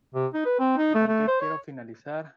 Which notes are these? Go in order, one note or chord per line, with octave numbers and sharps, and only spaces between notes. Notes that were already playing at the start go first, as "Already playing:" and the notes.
C3
D#4
B4
C4
D#4
A3
A3
C5
C#5